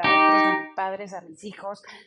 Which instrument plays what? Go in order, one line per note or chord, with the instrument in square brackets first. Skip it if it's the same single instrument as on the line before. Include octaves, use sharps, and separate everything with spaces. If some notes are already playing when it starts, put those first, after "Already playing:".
[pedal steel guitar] D#4 G4